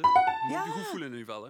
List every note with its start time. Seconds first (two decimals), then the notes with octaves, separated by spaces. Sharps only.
0.04 B5
0.16 F#5
0.27 A5